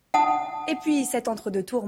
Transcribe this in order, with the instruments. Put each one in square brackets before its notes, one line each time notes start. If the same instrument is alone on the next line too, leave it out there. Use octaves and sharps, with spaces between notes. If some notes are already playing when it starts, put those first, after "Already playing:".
[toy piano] F#5 A5 D#6